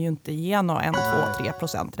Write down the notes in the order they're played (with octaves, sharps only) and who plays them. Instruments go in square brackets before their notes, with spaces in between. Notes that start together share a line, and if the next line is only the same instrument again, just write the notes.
[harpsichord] F#4 C#5 [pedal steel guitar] B5 F#6